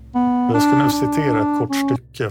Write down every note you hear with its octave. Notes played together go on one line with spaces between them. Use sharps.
B3
D4
D4
C#4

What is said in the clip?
Jag ska nu citera ett kort stycke